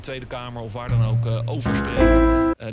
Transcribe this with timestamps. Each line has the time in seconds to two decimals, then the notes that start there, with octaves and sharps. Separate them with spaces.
0.89 A#2
1.66 C#2
1.97 A1 C4 E4